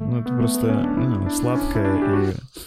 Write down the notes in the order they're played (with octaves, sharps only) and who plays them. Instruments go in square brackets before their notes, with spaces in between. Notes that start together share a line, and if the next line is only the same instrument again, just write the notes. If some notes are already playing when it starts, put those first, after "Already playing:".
Already playing: [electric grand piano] A3
B3
A3
B3
C#4
D4
E4
D4
C#4
E4
D4
G4
F#4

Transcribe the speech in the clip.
Ну, это просто ну, сладкое и...